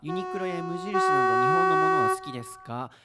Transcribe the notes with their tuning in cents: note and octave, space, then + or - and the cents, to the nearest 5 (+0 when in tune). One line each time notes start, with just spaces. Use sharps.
F#4 -10
F#4 +35